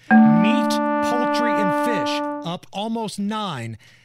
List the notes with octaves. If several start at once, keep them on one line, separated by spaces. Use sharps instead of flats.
A3 D4